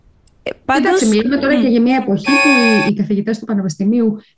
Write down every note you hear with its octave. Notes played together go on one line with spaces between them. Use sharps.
C#5 G5 A5 D#7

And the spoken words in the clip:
Πάντως... Εντάξει, μιλάμε τώρα και για μια εποχή που οι, οι καθηγητές του Πανεπιστημίου